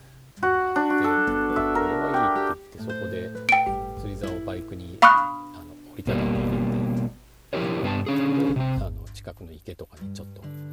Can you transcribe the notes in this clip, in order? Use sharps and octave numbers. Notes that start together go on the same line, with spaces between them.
F#4
D4
F#4
A4
E5
A#4
G4
G5 D7
F5 B5 C#6 D#6 F6 F#6
B2 G3 A#3
F3 A3 E4 G4 A#4 C#5
G2 B3 G#4 A5
D3 C#4 G#4
C3 C4